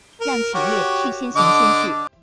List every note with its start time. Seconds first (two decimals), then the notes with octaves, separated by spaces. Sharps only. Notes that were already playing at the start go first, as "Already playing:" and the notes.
0.21 A#4
0.54 F#4 G4 C#5
1.36 D3 D#5 D6